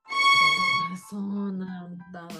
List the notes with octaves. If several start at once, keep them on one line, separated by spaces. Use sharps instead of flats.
C#6